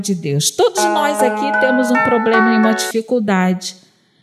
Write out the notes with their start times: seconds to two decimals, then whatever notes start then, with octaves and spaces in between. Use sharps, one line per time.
0.77 G#3
1.19 G#3
1.54 B4
1.95 A4
2.33 F#4
2.63 C#5